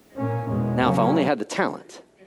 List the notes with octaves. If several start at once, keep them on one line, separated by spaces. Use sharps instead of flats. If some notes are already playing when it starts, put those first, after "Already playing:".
A#2 A#3 C#4
E2 B2 G#3
C#3 F#3 A#3 C#4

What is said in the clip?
Now, if I only had the talent